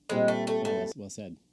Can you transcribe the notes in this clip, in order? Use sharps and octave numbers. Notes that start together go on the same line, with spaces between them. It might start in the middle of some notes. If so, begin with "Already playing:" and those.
A#2 G3 G#3 C4
A3
A3
A3